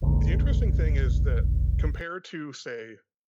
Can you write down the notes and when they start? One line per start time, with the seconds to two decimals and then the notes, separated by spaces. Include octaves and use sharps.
0.02 E1 A#1 G#2 D3